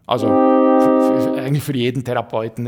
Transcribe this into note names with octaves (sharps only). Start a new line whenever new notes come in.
C4 D#4 G4